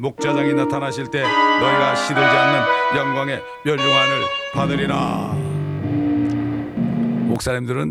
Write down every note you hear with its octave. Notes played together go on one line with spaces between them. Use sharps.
D4 E4 A#4 D5
D4 D#4 G#4 B5
G#3 C4 D4 F4 D5
E4 D5 D#5 F#5
B4
C#5
A#1 C#3 E3 G3
G2 D3
E1 A#2 D4
C3 D#3 F#3 A#3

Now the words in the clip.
목자장이 나타나실 때 너희가 시들지 않는 영광의 멸류관을 받으리라. 목사님들은